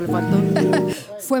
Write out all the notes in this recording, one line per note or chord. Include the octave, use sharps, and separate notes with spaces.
A#2 A3 D#4 A#4 F#5
E3 G3 A3
D4 F#4 A#4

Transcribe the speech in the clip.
le faltó. fue